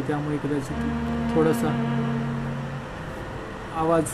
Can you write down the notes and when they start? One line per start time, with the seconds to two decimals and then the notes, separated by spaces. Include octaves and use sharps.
0.70 D2 A#3
1.65 C#3 F3 G#3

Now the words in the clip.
त्यामुळे कदाचित थोडासा आवाज